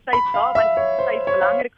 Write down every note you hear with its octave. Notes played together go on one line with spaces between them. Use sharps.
B5
F5
E5
C#5
C5
C#5
F5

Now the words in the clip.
sy is daar want sy is belangrik